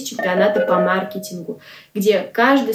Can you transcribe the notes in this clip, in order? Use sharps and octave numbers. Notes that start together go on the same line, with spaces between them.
E5
D#5
C5
C5
D#5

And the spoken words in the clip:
чемпионата по маркетингу, где каждый